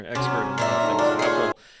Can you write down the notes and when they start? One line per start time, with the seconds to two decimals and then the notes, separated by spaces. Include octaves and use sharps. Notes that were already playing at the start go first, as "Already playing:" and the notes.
0.15 C3 F#3 C#4
0.58 A#2 A#4 E5
0.83 D#3 A4
0.99 G#3 D4 F4
1.19 A#2 C#4 G#4
1.37 E5